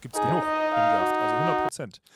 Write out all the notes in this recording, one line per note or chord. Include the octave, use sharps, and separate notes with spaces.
D#4 G#4
D#5
F5
F#4